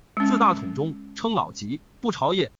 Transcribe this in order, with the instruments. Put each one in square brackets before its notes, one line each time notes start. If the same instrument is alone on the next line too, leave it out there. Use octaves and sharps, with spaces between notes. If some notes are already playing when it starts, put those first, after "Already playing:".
[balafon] G#3 C#4